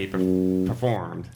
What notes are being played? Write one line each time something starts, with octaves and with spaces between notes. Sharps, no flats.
F#2